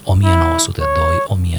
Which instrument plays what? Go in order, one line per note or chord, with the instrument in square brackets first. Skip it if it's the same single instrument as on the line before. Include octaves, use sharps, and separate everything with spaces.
[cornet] E4
C#5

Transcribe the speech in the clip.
1902-1905,